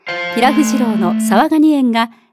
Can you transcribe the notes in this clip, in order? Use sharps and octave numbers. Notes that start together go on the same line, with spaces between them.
C5 F5
A3 C6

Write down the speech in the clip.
ピラフ二郎の沢ガニ園が